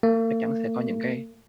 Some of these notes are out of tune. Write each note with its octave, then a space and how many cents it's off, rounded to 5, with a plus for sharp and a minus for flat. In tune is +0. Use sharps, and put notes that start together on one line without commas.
A#3 -45